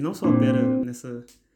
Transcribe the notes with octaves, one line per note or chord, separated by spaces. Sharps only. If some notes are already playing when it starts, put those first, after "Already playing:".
A#2 C4 D4